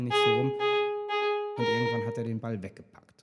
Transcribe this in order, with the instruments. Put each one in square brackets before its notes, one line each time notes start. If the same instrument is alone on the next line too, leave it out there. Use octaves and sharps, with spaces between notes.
[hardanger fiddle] G#4
G#4
G#4
A#4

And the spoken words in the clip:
nicht so rum. Und irgendwann hat er den Ball weggepackt.